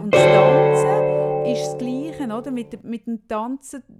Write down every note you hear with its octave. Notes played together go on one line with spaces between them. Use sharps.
D3 F#3 G3 A4 C5 D5 G5